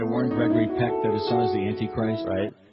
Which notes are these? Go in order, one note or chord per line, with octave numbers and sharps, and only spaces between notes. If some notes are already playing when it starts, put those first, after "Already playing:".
Already playing: A3 B3
C#4
D#4
E4
F#4
A4
G#4
F#4
E4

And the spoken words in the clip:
to warn Gregory Peck that his son is the Antichrist. Right.